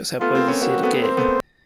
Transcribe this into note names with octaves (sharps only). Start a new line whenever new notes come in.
A3 B3 F4
A#3 C4
B3 C#4
A#3 C4 F#4
A3 B3
A#3 C4 C5
A3 B3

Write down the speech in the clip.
O sea, puedes decir que.